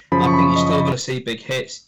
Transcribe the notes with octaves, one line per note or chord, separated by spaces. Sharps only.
F#2 C#3 F3 B5
C#6
B5
D#5
D#5